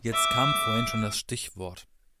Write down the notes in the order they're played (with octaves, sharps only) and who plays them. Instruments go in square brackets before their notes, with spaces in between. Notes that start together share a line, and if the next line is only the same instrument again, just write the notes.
[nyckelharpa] E5 D6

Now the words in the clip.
Jetzt kam vorhin schon das Stichwort.